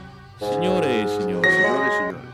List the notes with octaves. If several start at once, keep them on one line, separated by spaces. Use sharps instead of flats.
G#2
F#3 A#6
G#3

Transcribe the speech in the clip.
signore e signori, Signore e signori.